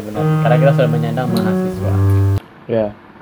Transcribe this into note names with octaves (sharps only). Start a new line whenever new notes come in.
D#3
F#3
G2